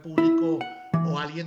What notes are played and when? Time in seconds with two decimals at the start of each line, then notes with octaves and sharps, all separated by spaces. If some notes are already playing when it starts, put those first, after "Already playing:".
0.18 E4
0.61 F#5
0.94 E3